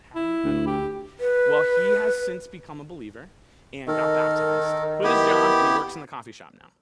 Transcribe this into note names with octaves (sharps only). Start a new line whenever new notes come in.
E4
D2
G4
B4
D#3 A4 A#4
B3 E4 G4